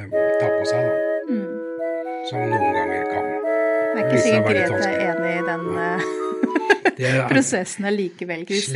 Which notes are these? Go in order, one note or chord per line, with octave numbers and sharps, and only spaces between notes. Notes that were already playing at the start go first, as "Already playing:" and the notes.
E4 G#4 C#5 D#5
D#5
E4 B4
E5
F#5
D#4 G#4 C#5 F#5
A5
G#5
A5
F#5
D#4 A4 C#5 E5
D#5
E4 B4 C#5
C#5
D#5
E5
C#6
D#4 F#4 A4
D#6
B5
A5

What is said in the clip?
tar på seg, da. Mm. Som noen ganger kan det er ikke sikkert Grete er enig i den er prosessen er likevel kristen.